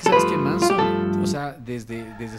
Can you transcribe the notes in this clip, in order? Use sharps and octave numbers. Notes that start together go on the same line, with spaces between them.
A4
G2 F3 A3 B4
F4
G4
G2 F3 A3 A4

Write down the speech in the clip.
que sabes que Manson, o sea, desde, desde